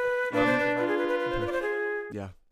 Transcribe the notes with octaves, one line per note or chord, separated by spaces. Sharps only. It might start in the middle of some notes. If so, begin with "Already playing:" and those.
Already playing: B4
D4 B4
C5
B4
F4 B4
G#4
B4
B4
B4
C5
B4
D5
C5
G#4